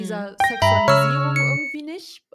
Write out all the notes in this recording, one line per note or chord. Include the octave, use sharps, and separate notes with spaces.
G5 A#6
G2 E5 A#5 B5
C#3 C#5 E6 F6
C#7